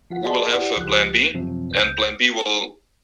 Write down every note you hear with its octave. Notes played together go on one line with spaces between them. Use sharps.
F3 F4 F#5
F#4 G#4 D5 D#5 A5 C6
E4 G4 D5 F#5
C#2 F3 G4 F#6
F#2 C3 F3 F#3 C4
C#2 G6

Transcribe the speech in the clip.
we will have a plan B, and plan B will